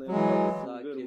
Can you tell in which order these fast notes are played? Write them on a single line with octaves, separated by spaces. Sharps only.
F#3 G#3 E3